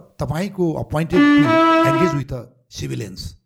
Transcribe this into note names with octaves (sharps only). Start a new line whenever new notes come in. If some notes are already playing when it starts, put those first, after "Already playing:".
D4
E4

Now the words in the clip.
तपाईँको appointed to engage with the civilians